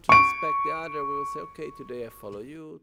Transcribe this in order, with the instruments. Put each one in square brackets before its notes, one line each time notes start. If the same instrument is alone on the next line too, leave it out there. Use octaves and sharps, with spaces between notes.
[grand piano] C#6 D7